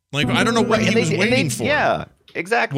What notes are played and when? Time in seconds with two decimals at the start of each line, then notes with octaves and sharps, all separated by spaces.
0.23 B2 B3
0.34 A#3
0.41 B3
0.58 A#3
0.76 A#2 A3
1.30 B2